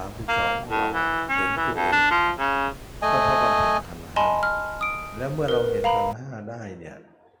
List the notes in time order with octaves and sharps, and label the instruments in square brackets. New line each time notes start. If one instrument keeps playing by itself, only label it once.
[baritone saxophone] A#3
A2
E3
C#4
E3
F2
D4
F3
C#3
[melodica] A3 D#5 G#5
[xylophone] D#5 G#5 A5 B5 C6
F6
D#6 D7
A#4 B4
F5 A#5 B5